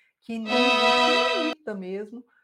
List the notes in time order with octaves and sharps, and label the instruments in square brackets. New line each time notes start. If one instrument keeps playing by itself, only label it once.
[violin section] B3 E5 D#6 G6